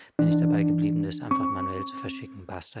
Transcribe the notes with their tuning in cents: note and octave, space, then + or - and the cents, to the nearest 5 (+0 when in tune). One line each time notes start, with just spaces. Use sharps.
E3 +0 D4 +15
C4 +35 C#6 +20